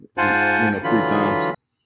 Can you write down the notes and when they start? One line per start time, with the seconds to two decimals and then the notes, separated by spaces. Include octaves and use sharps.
0.18 G#2 F4 C5 F#5 G#5 A5
0.84 D3 E3 F#3 F4 B5